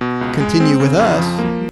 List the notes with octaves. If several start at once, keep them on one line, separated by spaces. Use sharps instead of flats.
B2
C#2
G#3
C4
C#3
F2
F3
A#3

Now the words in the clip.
continue with us